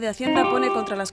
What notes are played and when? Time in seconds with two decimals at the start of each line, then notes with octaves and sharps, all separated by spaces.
0.27 D#4
0.35 F4
0.44 G4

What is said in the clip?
de Hacienda pone contra las